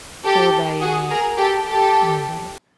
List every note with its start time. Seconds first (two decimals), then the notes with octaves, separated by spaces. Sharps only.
0.25 G4 A4
0.81 F#4 G#4
1.10 G#4 A#4
1.37 G4 A4
1.66 G4 A4